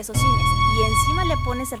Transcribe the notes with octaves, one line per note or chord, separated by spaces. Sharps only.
E1 G#2 B2 C#6